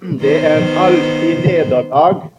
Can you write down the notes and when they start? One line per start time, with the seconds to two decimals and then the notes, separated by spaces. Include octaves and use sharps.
0.20 D#3 B3 C5